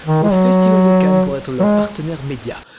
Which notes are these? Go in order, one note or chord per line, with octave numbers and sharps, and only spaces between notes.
D#3
G#3
F#3
F#3
G#3